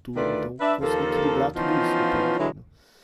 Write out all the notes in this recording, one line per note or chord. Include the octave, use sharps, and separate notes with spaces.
D2 D#3 A3 F4 B4 D5
D4 B4 D5 E5
D#2 F3 A#3 A4
E3 F3 B3 C#4 D#4 F4
D3 E3 F#3 G#3 E4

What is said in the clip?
tudo. Então, consegui equilibrar tudo isso depois, entendeu?